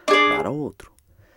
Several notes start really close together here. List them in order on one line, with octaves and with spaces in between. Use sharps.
D4 G#4 D5